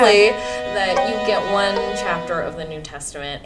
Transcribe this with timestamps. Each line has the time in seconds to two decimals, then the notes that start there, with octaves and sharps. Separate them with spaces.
0.16 B3 B4 D#5
0.96 C5 C#5 G5
1.76 A#4